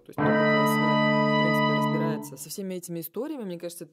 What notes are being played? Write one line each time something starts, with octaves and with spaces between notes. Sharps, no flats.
D3 A3 D#4 D#5 B5